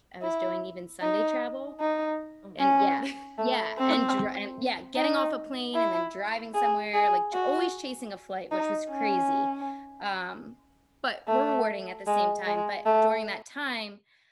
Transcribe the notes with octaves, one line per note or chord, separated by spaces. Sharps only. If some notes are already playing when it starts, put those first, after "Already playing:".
E4
D#4
D#4
C#4
A3
C4
D#4
E4
G#4
G#4
F#4
D#4
C#4
A3
G#3
G#3
A3